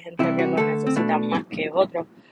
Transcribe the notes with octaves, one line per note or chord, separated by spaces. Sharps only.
C3 E3 G3 E4
F#4
D3 A3 A4
C4
B2 A3 D4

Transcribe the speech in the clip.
gente que lo necesita más que otros.